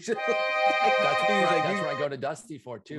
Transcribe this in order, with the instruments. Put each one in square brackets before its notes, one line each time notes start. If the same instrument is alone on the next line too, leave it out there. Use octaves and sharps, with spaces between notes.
[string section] C5 D#5 [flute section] G5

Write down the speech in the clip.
just like That's he was where, like, that's "You- where I go to Dusty for too.